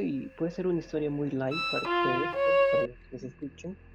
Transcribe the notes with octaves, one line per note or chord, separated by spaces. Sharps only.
E6
F4
C#5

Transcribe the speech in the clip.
Y puede ser una historia muy light para ustedes, ¿no? para los que se escuchen,